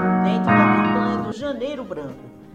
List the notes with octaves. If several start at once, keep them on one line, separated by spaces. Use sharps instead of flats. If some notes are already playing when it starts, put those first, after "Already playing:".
Already playing: F#3 A#3 D#4 F#5
A#2 G#3 D#4 A#5
G#5
F#5
G#5
A#5